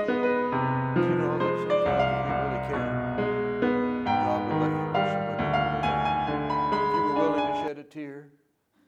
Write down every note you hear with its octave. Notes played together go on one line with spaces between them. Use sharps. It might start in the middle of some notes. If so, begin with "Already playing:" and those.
Already playing: G#3 D#5
B3
B4
C3
F3
G#3 C5
D5
C2
F5
C2
B2
G#3
B3
G#2 G5
D#3
G3 F5
D2
F5
D2 G#5
G#5
D3 G#5
B5
G#3 B5
B5
D4 G#5
G#5